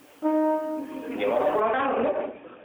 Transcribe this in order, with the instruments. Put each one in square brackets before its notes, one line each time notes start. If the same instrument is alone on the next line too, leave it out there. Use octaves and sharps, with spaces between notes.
[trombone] D#4